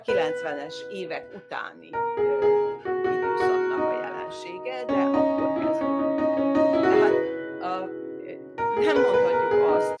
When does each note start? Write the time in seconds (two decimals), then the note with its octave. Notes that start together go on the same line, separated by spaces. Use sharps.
0.08 B4
1.93 A#4
2.17 G#4
2.42 G#4
2.85 F#4
3.04 F#4
3.22 A#4
3.40 F#4
3.77 D#4
4.89 C#4
5.14 D#4
5.38 D#4
5.56 E4
5.62 D#4
5.81 C#4
5.99 D#4
6.18 D#4
6.37 C#4
6.55 D#4
6.73 E4
6.83 F#4
6.92 G#4
7.10 B4
8.58 A#4
8.77 G#4
8.96 B4
9.13 B4
9.32 A#4
9.51 G#4
9.68 D#4